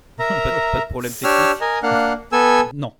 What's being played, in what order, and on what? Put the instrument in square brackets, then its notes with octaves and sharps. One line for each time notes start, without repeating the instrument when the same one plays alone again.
[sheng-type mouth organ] A#4 E5 A#5
D4 G4 C#5 E6 F6
A#4 D#5 G#5
A#3 D4 F5 F#5
B3 A4 G#5 E6